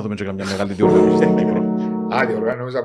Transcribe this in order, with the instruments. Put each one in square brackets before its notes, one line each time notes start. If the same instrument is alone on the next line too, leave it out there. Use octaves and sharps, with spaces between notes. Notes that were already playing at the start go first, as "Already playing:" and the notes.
[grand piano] D#3 F#3 A3